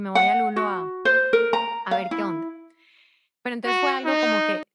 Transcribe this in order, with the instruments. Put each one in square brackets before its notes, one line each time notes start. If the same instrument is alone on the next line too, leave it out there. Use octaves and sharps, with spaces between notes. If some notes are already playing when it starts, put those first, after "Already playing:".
[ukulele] F#5
F#4
C5
A#4
A#5
F5
E4
[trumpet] F#4
D#4